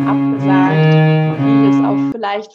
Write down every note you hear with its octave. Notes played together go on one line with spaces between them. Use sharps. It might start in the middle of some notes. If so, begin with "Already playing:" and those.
Already playing: C#3
C#3
D#3
C#3